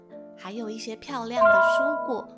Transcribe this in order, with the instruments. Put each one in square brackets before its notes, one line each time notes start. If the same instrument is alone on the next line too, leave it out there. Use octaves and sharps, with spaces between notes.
[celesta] E5
C6
F6
D#5
B5